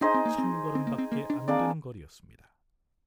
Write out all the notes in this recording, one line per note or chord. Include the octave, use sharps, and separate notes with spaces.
D4 D#4 G#4 C5 D#5
C4
A#3
C4
C4
A#3
C4
A#3
D4
A#3 C4 D4 G#4 D5